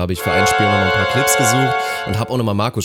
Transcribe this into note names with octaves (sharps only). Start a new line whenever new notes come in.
A4 C5 C#5 F5 F#5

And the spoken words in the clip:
habe ich für ein Spiel nochmal ein paar Clips gesucht und habe auch nochmal Markus